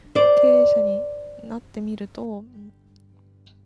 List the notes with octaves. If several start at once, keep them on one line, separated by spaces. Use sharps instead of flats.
C5 D5